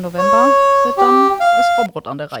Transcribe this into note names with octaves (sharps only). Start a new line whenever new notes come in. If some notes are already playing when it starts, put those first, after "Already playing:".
C#5
G4
F5